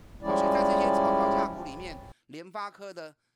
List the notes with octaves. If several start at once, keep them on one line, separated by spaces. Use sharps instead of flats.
F3 G3 G#3 C#4 E4 D5